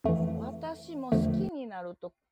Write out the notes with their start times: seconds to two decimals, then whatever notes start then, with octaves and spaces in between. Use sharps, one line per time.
0.04 F2 E3 A3
1.12 E2 D3 F3 A3